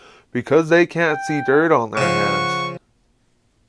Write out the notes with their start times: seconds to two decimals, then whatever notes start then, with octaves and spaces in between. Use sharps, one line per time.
1.08 G5
1.97 C#3 F3 F#5 C#6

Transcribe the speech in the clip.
Because they can't see dirt on their hands,